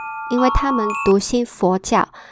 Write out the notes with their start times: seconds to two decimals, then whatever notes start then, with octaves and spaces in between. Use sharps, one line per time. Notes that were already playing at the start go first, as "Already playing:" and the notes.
Already playing: A5 D6 F6 D#7
0.38 A#5 C#6 E6
0.90 D#7
0.95 E7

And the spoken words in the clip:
因为他们笃信佛教，